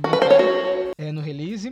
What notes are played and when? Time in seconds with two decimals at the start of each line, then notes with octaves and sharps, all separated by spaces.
0.04 F#4
0.13 B4
0.22 C5
0.30 C#5
0.39 F#4